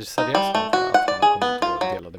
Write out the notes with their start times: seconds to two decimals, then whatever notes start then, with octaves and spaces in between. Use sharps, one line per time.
0.18 D#4
0.35 G3
0.55 A3
0.73 F#4
0.94 F#5
1.08 D5
1.22 G#4
1.42 B3
1.62 F4
1.81 F#3